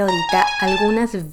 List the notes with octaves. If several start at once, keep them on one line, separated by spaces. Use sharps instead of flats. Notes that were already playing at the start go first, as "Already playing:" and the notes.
A#5
G#5
G#5
A5